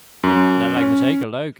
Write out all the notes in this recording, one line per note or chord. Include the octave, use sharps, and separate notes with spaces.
F#2
C#4